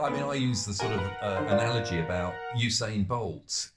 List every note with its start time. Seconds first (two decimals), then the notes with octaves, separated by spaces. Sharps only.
0.07 D2 B3
0.80 C3 A#4 F#5 G#5 A#5
0.98 B4
1.36 D3 C5
1.51 F4 D5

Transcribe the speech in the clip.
I mean, I use the sort of uh, analogy about Usain Bolt.